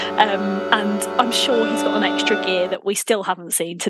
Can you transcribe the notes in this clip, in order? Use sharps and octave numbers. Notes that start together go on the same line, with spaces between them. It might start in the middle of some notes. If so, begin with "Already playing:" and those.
Already playing: G2 F#3 A3
D4
G2 F#3 A3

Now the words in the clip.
um, and I'm sure he's got an extra gear that we still haven't seen to